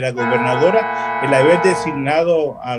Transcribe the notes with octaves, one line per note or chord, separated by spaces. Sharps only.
A#2 A3 A#4 F#5 G#5 B5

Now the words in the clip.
la gobernadora el haber designado a